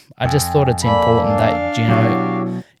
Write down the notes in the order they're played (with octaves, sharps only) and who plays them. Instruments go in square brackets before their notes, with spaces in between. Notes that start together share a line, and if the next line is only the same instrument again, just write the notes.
[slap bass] F2 [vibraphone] G5 G#5
[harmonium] A#3 A4 [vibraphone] D5 G#5 [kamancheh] B5
[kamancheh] D4 F5
[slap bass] B2 F#3 [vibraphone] E4 C#5 E6 [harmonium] F#4 G4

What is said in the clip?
I just thought it's important that, you know,